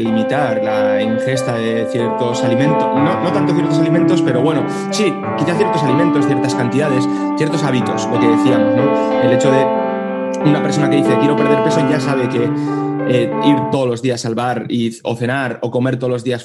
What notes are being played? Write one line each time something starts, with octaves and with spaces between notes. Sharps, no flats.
C4
C5
C4
C4
D5
C4
A3
C4
A3
A2
D3
E4
E3
E3
G3
D5
A2
A3
D4
G4
G3
D4
D4
G3
A2
D4
C4
A3
C4
A3
G3
C4
G3
E4
A3
A3
C3
C3
D3
G4
C5
A3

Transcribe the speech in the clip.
limitar la ingesta de ciertos alimentos, no, no tanto ciertos alimentos, pero bueno, sí, quizá ciertos alimentos, ciertas cantidades, ciertos hábitos, lo que decíamos, ¿no? El hecho de una persona que dice quiero perder peso ya sabe que eh, ir todos los días al bar y, o cenar o comer todos los días